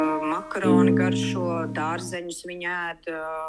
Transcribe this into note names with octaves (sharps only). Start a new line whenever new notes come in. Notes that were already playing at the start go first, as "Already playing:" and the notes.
Already playing: D#4
A#2 G3 C4 D#4 A4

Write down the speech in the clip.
makaroni garšo, dārzeņus viņa ēd.